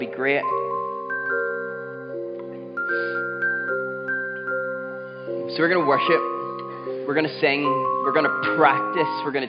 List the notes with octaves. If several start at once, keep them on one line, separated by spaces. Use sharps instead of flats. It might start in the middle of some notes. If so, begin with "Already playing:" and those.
Already playing: G4 A#4 C#5
C6
G4 A#4 C#5 C#6
C6
G6
G6
G4 A#4 C#5 F6
F4 A#4 C#5
F6
F4 A#4 C#5 G6
F6
G6
G4 C5 F6
G6
G4 C5 F6
F4 A#4 C#5
C6
C#6
F4 A#4 C#5 D#6
G4 C5
G4 C5 C6
C#6
D#6
F6
D#4 G#4 C5 F6
C#6
A#5